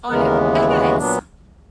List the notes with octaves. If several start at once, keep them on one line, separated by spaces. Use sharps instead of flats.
D#2 C#3 E3 G#3 B3 A#4
A#4
E4
F#4
F#4
A#2 F#3 B3 D4